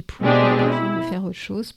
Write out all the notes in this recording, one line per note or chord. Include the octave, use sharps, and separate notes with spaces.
B2 G#3 C4 D4 G4 G#4
E4